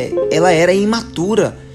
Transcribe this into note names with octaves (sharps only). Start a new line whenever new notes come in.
F4
C5
G#4